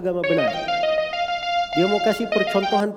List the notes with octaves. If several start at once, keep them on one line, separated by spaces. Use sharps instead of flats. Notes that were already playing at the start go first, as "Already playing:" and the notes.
C#5
D#5
F5
G5
F5
D#5
D#5
F5
F5
F5
F5
D#5
F5
G5